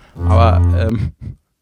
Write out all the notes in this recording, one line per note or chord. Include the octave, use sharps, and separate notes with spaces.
F2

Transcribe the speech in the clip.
Aber ähm,